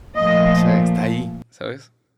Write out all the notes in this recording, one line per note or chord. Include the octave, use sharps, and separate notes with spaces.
A#2 F3 A3 D#5